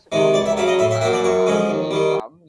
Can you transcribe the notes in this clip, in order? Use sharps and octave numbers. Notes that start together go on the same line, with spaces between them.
C3 D#3 G#3
C#2 D5
E5
C#3 F#3 E5
D#5
A2 E5
E5
F#3 A#3 E5
D5
F#2 C#5
D3 F3 G#3 C#4
D#2
D#3 G3